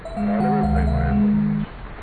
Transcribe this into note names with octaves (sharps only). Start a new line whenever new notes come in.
E5
G#3 F5
D#3 F#5
C#2 F5
F5
C3 E5
G#3
D#3